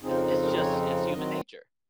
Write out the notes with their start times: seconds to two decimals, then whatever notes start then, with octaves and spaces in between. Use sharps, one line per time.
0.02 F2 C#3 F3 C4 D#4 G#4
0.10 C5
0.16 A#4
0.30 C5
0.44 A#4
0.57 C#5
1.12 D#3 F#3 C4 D#5